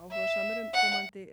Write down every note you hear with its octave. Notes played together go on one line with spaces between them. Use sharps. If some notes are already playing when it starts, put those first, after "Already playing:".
E5
F#5